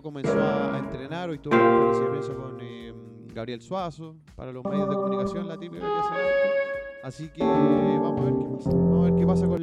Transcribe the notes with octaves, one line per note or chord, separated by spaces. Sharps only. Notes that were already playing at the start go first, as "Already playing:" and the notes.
F#1 G#3 A#3 E4 A#4 C#5
A#2 G4 C5 F5
G3
G#4
C#5
A#3 C#4 G4 A4 C#5
D3 D#3 C#4 D4
G3
C3
F1